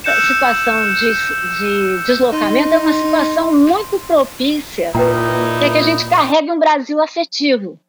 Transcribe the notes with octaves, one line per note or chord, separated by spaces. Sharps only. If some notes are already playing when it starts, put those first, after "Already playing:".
E6 F#6 G6 C#7 E7
D#4 C6
A#2 D#4 E4 B4 G5 A#5